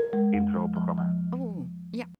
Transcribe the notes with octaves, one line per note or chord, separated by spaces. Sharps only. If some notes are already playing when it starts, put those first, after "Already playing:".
Already playing: A#4
G#3
F2
F3
F3
F3